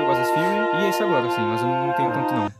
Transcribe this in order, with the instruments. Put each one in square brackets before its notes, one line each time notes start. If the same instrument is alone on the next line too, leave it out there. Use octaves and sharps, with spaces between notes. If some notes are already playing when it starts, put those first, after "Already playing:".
Already playing: [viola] F4 [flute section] A#4 D#5 A5
[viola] F4
[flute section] C5 F5 A5
[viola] D#4